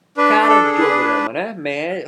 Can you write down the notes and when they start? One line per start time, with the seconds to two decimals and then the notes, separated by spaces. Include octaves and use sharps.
0.17 D4 B4
0.41 D4
0.49 A4
0.65 G#4
0.80 B4
0.89 D4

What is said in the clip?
cardiograma, né?